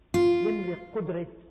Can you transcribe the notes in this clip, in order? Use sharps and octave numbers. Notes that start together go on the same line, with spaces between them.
F4